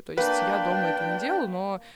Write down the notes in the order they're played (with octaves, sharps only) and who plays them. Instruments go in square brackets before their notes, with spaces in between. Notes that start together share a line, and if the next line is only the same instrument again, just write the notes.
[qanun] A#3 [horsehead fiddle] D4 G5 [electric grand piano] B4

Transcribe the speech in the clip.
То есть я дома этого не делала, но